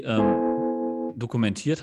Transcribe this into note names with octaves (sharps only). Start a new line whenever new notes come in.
B3 E4 A4 C5 G#5